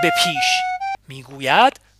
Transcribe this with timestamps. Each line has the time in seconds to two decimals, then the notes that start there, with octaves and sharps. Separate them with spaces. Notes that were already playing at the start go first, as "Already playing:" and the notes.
Already playing: F5
0.35 F#5
0.80 G5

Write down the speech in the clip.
به پیش می‌گوید